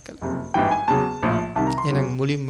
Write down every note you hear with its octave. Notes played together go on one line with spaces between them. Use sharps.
F#1 F2 C3
G#1 G2 E3 G5
G#5
E2 C#3 F#3 A5
A#1 A2 F3
C2 C3 D#3 A5
A#5
C6
E2 C#3 F#3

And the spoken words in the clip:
කළා. එනම් මුලින්ම